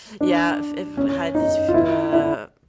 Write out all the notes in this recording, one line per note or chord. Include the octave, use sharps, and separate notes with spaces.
D4
C#4
D#4
F4
E4
E4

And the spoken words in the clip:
ja, äh, halte ich für,